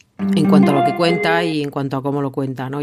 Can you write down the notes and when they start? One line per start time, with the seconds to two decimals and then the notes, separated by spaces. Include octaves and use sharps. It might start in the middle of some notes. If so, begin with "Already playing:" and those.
0.19 G2
0.44 G3
0.63 F4
0.76 F5
1.09 G#4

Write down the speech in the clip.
en cuanto a lo que cuenta y en cuanto a cómo lo cuenta, ¿no?